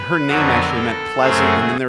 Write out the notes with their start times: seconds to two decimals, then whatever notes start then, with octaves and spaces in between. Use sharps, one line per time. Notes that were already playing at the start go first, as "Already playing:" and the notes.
Already playing: B4
0.27 F2 D3 F#3 B3 A#4
0.74 A4
1.21 F#2 C#3 F#3 A3 C4 G#4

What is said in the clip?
her name actually meant pleasant. And then there